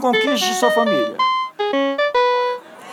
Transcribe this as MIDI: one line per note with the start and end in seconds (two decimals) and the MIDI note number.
0.13 0.22 69
0.27 0.36 74
0.41 0.59 66
0.62 0.86 75
0.86 1.07 74
1.19 1.44 84
1.59 1.70 68
1.73 1.93 61
1.99 2.09 74
2.14 2.54 71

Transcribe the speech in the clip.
conquiste sua família.